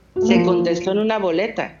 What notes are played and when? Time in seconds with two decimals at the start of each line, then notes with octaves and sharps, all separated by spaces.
0.16 F#4
0.22 A3
0.29 A#3
0.35 F3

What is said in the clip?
se contestó en una boleta.